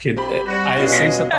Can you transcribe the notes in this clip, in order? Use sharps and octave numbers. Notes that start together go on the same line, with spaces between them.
C4 G4 B5
G3 F#4
B2 G#3 C#4 F4 D#5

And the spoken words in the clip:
que a essência tá